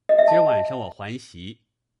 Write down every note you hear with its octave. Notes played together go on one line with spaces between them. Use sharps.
D#5
E5
A5